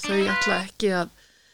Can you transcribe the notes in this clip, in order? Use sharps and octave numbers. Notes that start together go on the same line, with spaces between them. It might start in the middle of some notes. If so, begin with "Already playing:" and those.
D4
D#4
E4
F4 B4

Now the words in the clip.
þau ætla ekki að